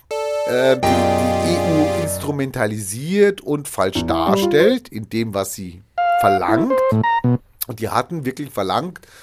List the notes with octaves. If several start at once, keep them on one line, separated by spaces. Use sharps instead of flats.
A4 D5
F#2 B2 F4 G4 G#4 D#5 G5
E2
E4
G3
F4
C5
F5
E4
C5
A2
A#5
B2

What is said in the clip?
äh, die, die EU instrumentalisiert und falsch darstellt, in dem, was sie verlangt. Und die hatten wirklich verlangt,